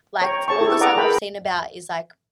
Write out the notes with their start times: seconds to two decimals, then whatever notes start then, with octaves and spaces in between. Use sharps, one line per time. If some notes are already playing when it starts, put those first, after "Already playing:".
0.22 C#5 G5 A#5
0.48 G#4 C#5 A5 C#6
0.61 E4 G4 A4
0.80 B4 D5 F#5 A#5 D6 D#6
0.96 G#4 A#4 G5 B5